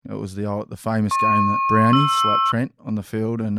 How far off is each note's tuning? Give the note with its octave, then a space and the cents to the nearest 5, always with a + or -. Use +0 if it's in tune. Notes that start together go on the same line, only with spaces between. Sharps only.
C#6 -40
E6 +10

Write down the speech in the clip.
It was the old, the famous game that Brownie slapped Trent on the field, and